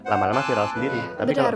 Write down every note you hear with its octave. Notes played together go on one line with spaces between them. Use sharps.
C5 F#5
G#5 A5 C6 D6 E6 F#6
F2 C#3 B4
D#3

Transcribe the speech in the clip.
lama-lama viral sendiri. Iya. Tapi kalau